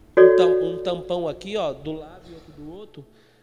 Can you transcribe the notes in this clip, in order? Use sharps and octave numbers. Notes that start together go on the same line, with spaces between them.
F#4 A4 C#5 D5